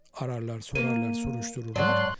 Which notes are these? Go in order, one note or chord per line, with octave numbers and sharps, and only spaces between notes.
A#3 D#7
G#2 F#3 D5 A5 C6 F#6